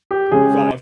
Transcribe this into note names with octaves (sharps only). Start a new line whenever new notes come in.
G4
C#3 G#3 C#4 G#4